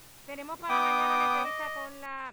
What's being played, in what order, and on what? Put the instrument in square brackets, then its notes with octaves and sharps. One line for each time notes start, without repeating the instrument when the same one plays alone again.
[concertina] B3 G5 D#6 [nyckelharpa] D6
[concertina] D#5